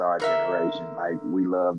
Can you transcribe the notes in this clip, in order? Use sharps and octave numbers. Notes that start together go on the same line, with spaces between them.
D3 A#4 E5